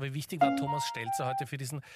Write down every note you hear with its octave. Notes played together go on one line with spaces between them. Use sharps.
C#4 F5
A#5
G5